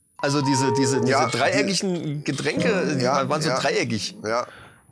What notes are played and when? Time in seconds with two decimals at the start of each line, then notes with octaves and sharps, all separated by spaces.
0.19 B5
0.43 A#5
0.58 G#4
0.69 G#4
0.82 A#4
0.94 A5
1.15 C#7
1.42 D5
2.57 F3 F#3 C4 B4 C5 D#5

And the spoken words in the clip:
Also diese, diese, diese dreieckigen Getränke, die waren so dreieckig. Ja.